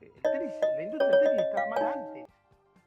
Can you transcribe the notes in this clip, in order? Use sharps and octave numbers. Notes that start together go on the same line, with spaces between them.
D#4 C#5 D#5
D#5
C#4 G#4 C#5
C#5
D#5
D#5
F5
D#4 C#5 G#5